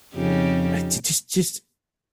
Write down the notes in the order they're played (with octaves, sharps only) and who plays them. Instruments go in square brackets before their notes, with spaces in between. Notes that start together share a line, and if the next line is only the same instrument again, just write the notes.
[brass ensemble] F2 [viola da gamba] C#3 D#4 G4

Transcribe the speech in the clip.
just just